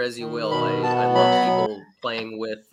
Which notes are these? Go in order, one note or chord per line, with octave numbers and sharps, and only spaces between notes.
D#3
B2 B5
B3 A5
F#3 B5
B2